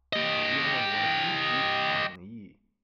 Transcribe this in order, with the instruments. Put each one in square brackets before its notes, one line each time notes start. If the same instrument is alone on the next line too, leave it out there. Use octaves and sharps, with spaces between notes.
[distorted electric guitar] G4 D#5